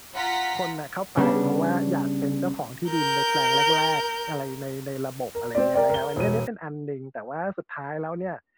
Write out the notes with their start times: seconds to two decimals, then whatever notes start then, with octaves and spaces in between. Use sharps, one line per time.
0.13 F4 F#5 A#5 B6
1.17 C#3 G3 B3 D4
2.90 A#4 G6
5.35 A#4
5.55 C4 D5
5.74 A#4 D5 G5
5.90 A#4 G7
6.16 E1 D#7